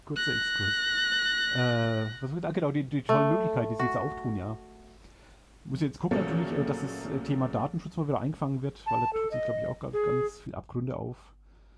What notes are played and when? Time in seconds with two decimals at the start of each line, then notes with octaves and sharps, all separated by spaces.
0.16 F#6 A#6
3.09 A3
3.80 F#4
6.11 A#2 C#3 F3 F#3 A3 A#3
8.86 A5
9.13 A4
9.31 D#5
9.93 G#4